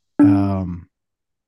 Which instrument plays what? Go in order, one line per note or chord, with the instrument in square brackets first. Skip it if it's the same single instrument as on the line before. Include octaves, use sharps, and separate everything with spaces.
[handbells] D4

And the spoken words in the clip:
Um